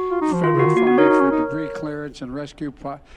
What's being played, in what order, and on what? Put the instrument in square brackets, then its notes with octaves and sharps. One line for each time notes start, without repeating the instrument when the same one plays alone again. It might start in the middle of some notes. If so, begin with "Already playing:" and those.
Already playing: [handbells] F#4
[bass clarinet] F4
D#4
F3
[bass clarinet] D#3 [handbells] F4
[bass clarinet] C#3
[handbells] F#4
[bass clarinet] D#3
[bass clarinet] A#3 [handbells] F#4
[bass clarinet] B3 [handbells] F#4
[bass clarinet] D#4 [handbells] A#4 C#5
[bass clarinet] D#4
C#4
D#4